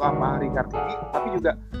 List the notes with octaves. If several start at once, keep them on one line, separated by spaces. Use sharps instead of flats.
C#2 D#3 D4 F#4
G#4 A4 D5 F5 F#5
F#4 B4 E5 G5 A5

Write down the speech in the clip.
apa hari Kartini tapi juga